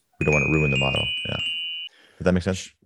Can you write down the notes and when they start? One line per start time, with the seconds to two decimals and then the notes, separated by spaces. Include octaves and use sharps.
0.21 D#7
0.33 D7
0.54 D#7
0.76 F7
0.96 F#7
1.17 F#7
1.39 F7
1.46 F#7